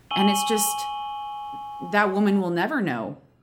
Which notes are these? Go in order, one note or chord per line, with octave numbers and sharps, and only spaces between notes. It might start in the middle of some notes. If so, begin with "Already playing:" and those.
G#5 C#6 E6 D#7 F#7 G7